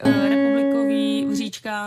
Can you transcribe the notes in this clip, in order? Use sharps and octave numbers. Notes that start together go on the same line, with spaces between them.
C#4